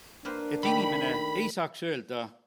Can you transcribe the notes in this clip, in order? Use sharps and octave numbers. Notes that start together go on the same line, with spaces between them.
A#3 D4 B4 C5
D#3 A3 G4 B5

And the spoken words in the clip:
et inimene ei saaks öelda